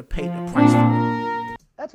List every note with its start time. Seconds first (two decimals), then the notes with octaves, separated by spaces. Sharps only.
0.14 F3
0.54 A#2 C4 D4
0.90 A#4